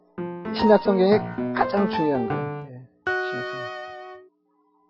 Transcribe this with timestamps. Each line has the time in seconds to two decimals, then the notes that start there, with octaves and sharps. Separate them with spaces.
0.18 F3
0.45 A3
0.59 A#5
0.85 A#3
1.12 A#1
1.38 B2
1.62 C5
1.77 A3
1.93 A5
2.15 G4
2.30 D3
3.07 F#4 D#5 F#6